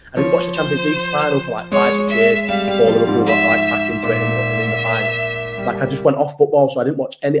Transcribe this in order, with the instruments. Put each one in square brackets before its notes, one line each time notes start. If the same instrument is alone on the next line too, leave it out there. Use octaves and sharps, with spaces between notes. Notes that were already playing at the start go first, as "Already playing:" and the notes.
[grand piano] F3 [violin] C#5
[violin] C5
[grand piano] G#3 [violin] C#5
[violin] E5
[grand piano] G3 [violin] F5
[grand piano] G3
F3
G#2
[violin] E5
[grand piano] A#2 [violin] E5
[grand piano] G3